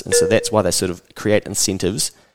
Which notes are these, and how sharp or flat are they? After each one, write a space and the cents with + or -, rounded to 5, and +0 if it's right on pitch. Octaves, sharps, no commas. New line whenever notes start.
A#4 +40